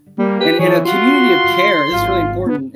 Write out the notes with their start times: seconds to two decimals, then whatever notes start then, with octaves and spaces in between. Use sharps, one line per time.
0.18 G3 A#3
0.40 G4 B4
0.59 E3 G#4 C#5
0.85 F4 F#4 C6
1.92 G#1 F4
2.46 B3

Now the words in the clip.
And in a community of care, this is really important.